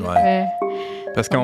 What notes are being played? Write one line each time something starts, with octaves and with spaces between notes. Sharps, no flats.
F5
G4
D5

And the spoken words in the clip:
Ouais. Parce